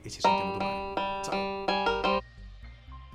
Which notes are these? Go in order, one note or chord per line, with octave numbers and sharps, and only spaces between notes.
G3 A#5
G3
G3
G3
G3 G#5
A#4
G3 C5